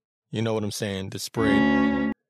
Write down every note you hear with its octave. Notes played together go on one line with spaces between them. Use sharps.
D2 C#4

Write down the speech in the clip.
you know what I'm saying, the spread.